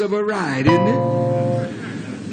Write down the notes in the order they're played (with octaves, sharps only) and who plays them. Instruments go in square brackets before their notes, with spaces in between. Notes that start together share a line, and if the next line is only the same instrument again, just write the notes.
[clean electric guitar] A#2 C#3 B5 [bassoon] F3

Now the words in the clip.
of a ride, isn't it?